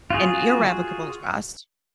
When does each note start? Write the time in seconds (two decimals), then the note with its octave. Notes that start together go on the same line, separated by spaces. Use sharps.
0.10 F4 F#4 G#4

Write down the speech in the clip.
an irrevocable trust